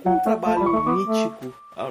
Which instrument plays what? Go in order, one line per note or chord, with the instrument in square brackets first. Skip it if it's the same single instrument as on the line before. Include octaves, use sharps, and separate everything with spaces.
[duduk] F#3 [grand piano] F#5
[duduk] A3
[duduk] A3 [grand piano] A5
[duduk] G3 [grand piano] B5
[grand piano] C#6
[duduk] A3
[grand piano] C#6
[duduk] B3 [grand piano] D6
[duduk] A3